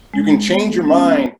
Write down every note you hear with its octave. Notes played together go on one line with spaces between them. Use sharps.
G#3
B3
A#3
C#4
B3